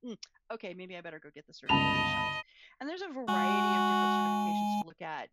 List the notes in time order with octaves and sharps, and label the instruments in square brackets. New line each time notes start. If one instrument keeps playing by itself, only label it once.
[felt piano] G1 C#2 [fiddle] D#5 [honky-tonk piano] A5 B5 F7
[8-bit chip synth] G#3 G#5 [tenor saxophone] F#4